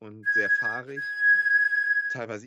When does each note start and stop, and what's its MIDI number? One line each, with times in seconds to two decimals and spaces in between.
0.25 0.77 92
0.98 2.12 92